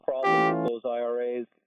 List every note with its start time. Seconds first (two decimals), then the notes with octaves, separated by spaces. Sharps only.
0.24 E3 A3 C#4 F4 G4